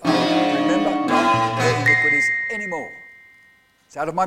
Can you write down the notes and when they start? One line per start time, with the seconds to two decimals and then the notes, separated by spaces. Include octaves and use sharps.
0.05 G#2 F3 D4 D#4 C#6
1.08 A2 B3
1.34 A#2
1.57 C3 B3
1.86 A#6 C7